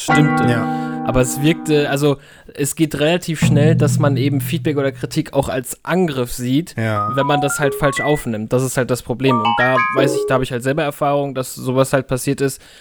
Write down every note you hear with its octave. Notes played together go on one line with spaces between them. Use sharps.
D#3 B3 G5 C#6 F6 B6
B2 E3 F3 A3
D#6
B5
F#5
F6
G#4
C#6
B6
D#5 A#5 D6
G#5 A#5 C6 E7 F#7
F6 G#6 A#6 D7
C6 D#6 G#6 C#7 D7
D#4 F#4 G4 A4 B4 C#5
G#4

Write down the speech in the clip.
stimmte. Ja. Aber es wirkte, also es geht relativ schnell, dass man eben Feedback oder Kritik auch als Angriff sieht, ja. wenn man das halt falsch aufnimmt. Das ist halt das Problem. Und da weiß ich, da habe ich halt selber Erfahrung, dass sowas halt passiert ist,